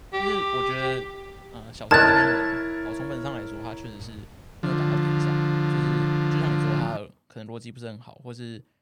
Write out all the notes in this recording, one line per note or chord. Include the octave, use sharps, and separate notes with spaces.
G4
E4 A#4 C#5 A5 F6 F#6 G#6 A6
D3 F3